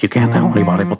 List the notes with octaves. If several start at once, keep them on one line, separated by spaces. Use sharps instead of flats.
A#2
F3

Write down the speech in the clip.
you can't tell anybody, but